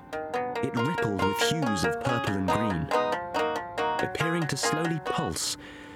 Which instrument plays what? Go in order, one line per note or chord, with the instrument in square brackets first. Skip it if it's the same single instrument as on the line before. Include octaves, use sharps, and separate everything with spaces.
[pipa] D#3
F#3 B3
A#3
F4 A#4
A#3
F4 A#4
A#3
C#4 G#4
A#3
C#4 G#4
C#3
G#3 B3 D#4
C#3
G#3 B3 D#4
F3
A#3 D#4 F#4
F3
A#3 D#4 F#4
F#3
A#3 F4 G#4
F#3
A#3 F4 G#4
F#3
B3 F#4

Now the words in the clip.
It rippled with hues of purple and green, appearing to slowly pulse